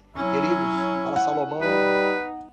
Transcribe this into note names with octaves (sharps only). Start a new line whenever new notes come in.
F#3 C#4 E4
F#5
G3 D#4 B4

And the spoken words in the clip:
Queridos, para Salomão,